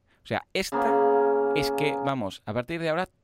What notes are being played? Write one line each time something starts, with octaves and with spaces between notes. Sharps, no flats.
C#3 A#3 B3 C#4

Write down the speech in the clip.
O sea, esta es que, vamos, a partir de ahora